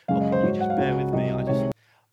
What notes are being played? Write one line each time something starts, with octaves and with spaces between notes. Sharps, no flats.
F#2 C#3 G#3 F5
D#5
C5
G#2 F#3 C#5
F#5
F5
C#2 C#3 F#3 F#5
C2 C3 F#3 D#5
C3 D#3 G#3 C#5